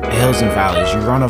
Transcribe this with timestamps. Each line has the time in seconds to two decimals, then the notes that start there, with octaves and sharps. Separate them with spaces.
0.02 D2 C3 E3 G#3 B3 B4
0.12 C#5
0.22 D5
0.31 D#5
0.75 D#5
0.80 B2 F#3 A#3 E5
1.00 E5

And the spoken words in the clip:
hills and valleys. You're gonna